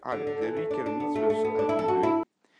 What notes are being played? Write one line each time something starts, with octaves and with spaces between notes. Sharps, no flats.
D3
D3
E3
A3
D4
D4
B3
A3
A3
B3
D4
E4
A4
F#4
E4